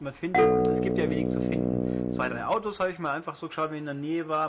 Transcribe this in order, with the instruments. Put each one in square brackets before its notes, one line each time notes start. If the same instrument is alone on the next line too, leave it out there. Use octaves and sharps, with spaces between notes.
[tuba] B1 [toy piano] A4 F#5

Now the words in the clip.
Man findet, es gibt ja wenig zu finden. Zwei, drei Autos habe ich mal einfach so geschaut, wenn ich in der Nähe war,